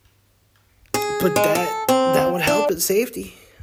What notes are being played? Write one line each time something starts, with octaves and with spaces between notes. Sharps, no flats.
G#4
G#3
A4
C4
D4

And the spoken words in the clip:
but that that would help at safety.